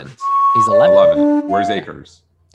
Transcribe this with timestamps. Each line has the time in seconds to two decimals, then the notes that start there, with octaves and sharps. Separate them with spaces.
0.21 C#6
0.71 D5
1.15 D4
1.50 F5